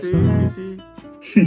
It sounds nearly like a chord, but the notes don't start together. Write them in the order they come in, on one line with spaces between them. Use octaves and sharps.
E3 F#2 B2 G#3